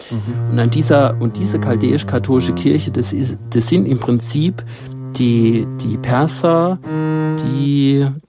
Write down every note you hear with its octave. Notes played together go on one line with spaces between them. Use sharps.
A#2
G#2
G2
F2
G2
A#2
A#2
C3
D#3